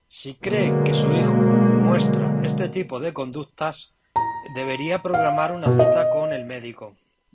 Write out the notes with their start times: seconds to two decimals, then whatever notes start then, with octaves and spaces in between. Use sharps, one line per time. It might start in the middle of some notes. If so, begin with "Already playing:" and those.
0.44 B2 D3 F#3 G#3 A#3
4.16 A#5
5.14 F5
5.66 B2
5.79 D#5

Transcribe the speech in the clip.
Si cree que su hijo muestra este tipo de conductas, debería programar una cita con el médico,